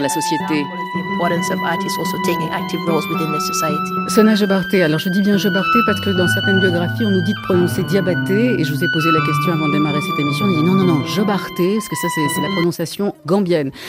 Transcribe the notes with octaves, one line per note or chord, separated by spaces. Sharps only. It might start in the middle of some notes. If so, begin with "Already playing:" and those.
Already playing: A5
F#3 B5
F#3
G3
F#3
E3
F#3
F#3
G3
F#3
F#3
E3
F#3 C6
G3 D6
F#3 E6
F#3
F#3
G6
E3 F#6
F#6
E6
G2 F#6
A2
A2
B2
A2
G6
G6
D6
E6
A2 F#6
C3
B2
D3
D3
C3
F#6
E6
D3 D6
F#3
G3
F#3
E3
D3
B2
B2
D3
C3 C6
E3
F#3
B5
E3
F#3
G3 C6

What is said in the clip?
la société. Sona Jobarté, alors je dis bien Jobarté parce que dans certaines biographies, on nous dit de prononcer Diabaté, et je vous ai posé la question avant de démarrer cette émission, on dit non, non, non, Jobarté, parce que ça c'est c'est la prononciation gambienne.